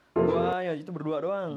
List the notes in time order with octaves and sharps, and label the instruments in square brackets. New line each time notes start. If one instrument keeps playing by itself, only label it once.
[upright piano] F2 C3 F3 A#3 F4 A4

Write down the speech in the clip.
Gua ya itu berdua doang.